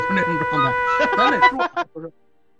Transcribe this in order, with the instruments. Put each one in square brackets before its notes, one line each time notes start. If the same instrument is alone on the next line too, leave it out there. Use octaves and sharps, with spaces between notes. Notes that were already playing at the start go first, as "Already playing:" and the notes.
Already playing: [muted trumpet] B4
[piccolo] D#6
E6
D#6
B5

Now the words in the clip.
就那种状态。咱得说啊，就是